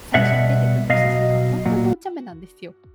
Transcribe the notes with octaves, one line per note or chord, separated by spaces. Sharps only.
B2 G3 E5 F#5
B2 F#3 D#5 F5
A#2 F#3